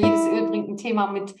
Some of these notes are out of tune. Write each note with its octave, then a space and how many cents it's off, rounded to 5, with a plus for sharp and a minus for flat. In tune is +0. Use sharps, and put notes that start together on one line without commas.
E4 -5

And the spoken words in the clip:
Jedes Öl bringt ein Thema mit.